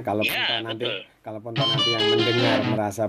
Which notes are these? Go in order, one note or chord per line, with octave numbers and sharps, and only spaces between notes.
C#3 C6
D5
G#4
F4
C4 D4
B2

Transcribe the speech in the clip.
kalau ya, nanti kalau pun nanti yang mendengar merasa